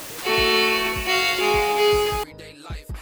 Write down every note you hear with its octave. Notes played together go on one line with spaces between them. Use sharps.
A3 F#4
F#4 F5
G#3
G#4